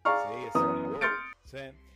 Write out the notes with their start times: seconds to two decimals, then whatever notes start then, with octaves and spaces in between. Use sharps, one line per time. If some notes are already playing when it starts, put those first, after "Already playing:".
0.05 G#4 D5 F5 A#5 C#6 F6
0.55 F#2 E3 B3 A#5 D#6
1.01 C6 F6 G6 A6 C#7 D7